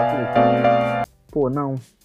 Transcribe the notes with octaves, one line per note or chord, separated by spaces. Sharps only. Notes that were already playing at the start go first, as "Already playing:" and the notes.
Already playing: B2 B3 D5 E5 F5 G#5
B2 A3 C4 D5 F5
D5 F5